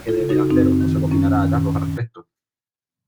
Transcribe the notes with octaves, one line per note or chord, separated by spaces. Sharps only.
F4 A4
C#3
D#4 F#4
F#2 C4 D#4
D#3
F#2 C#4
D#3